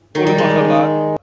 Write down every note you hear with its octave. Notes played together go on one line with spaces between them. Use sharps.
D#3
G3
G#3